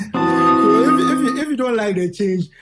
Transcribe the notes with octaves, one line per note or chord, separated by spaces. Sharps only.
E3 C4 F#4 A5 D#6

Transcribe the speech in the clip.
so if if you, if you don't like the change,